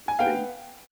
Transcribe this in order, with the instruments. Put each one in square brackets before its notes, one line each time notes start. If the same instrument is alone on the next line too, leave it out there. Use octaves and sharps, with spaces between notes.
[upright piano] G#5
B3 F5 G5